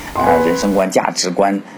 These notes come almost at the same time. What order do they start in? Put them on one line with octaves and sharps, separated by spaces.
C6 F#5 G#5 B4